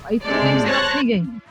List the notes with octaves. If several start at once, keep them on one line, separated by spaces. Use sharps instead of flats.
C3 G#3 A4 D5
C5 C#5 A5 C#6 F#6 A#6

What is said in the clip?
Aí ficou um tempo Hum. sem nascer ninguém.